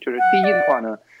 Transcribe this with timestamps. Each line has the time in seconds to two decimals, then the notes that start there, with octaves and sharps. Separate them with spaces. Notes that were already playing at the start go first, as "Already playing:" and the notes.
0.18 F#5
0.44 D5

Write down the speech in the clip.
就是第一的话呢，